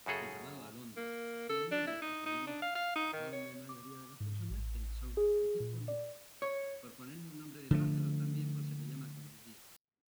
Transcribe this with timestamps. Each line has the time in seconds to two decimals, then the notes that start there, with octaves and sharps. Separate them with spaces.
0.06 F#2 C#3 F#4 G#4 A4
0.97 A#3
1.49 A4
1.71 D4
1.87 E4
2.02 D#4
2.26 D#4
2.47 D4
2.62 F5
2.75 F5
2.96 D#4
3.13 D#3
3.33 C#5
3.69 D6
4.20 G#2
4.50 A1
5.17 G#4
5.60 A#2
5.88 D5
6.42 C#5
7.71 D3 F3 A3